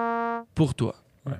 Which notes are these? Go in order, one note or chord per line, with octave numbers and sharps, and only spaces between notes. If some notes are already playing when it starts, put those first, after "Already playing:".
Already playing: A#3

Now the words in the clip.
pour toi.